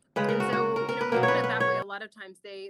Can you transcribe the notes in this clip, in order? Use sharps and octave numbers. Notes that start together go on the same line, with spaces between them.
C#3 G#3 B4
A#4
F#4
F#4
A#4
A#4
B4
B2 F#3 A#3 A#4
C#5
B4
B4
C#5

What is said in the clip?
and so you know when you put it that way a lot of times they